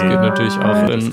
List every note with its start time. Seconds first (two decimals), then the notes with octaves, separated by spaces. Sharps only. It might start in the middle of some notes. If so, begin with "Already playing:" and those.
Already playing: F#3
0.29 G3
0.65 G#3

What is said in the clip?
Das geht natürlich auch Nee, das, in.